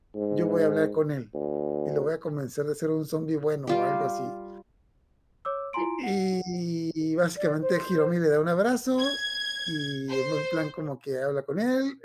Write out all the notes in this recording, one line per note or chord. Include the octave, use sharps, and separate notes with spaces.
G#2
D2
G3 F4 G4
C#5 D6 E6
E4 F4 G#5 A#5 C6 D7
F#5
D5
C5
G#6
C5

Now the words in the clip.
Yo voy a hablar con él y lo voy a convencer de ser un zombie bueno o algo así. Sí. Y básicamente Hiromi le da un abrazo y en plan como que habla con él.